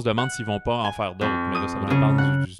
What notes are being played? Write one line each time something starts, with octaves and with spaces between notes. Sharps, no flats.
F#5
G#5
F2
D#6
C#3
F#5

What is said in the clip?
se demande s'ils vont pas en faire d'autres. Mais là, ça va Ouais. dépendre du, du-